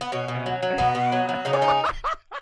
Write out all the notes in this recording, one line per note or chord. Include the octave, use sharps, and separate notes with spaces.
B3
B2 C#4
B2
F#3
F#3
B2 B3
B2
F#3
F#3
C#3 D#4
C#4
G#3 D#4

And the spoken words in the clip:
Já? É.